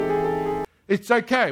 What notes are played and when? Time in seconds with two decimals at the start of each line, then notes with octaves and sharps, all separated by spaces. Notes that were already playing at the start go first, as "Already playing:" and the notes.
Already playing: E3 G#3 C4 D#4 G4 A4
0.09 G#4
0.24 A4
0.46 G#4